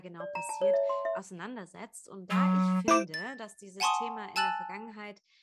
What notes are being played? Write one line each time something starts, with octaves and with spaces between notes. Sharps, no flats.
D5
A#5
A5
C#5
E5
C6
E5
F#3
E4 C5 D6
A6
F#5 G#5 A5 C6 C#6 D#6
G#5 A5 E6 F#6 A6 F#7